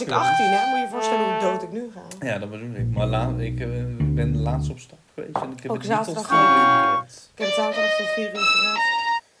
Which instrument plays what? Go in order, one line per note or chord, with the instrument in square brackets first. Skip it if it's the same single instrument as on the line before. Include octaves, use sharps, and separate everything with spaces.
[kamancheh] G5
A3
[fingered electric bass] A#1
B1
D2
[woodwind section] F#3 C#4 E4 F5 G5 C#6
[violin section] D5
D#5
E6
A#5